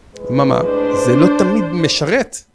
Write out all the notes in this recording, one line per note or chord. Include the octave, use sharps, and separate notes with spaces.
A2 G#3 B4
D4 C5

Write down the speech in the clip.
מה, מה? זה לא תמיד משרת